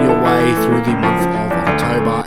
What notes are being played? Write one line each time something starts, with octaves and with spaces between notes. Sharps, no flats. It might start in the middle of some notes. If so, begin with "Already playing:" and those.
Already playing: D3 F3 E4
A4
E3
E3
A3
A#3
C#2
F3
F3
F3
E2
D2
D2
A3